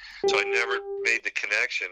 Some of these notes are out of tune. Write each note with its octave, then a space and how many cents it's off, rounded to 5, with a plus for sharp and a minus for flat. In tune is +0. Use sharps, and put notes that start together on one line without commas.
G4 +25